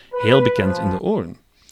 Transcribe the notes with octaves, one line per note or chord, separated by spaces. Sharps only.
B4
F3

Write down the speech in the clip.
heel bekend in de oren.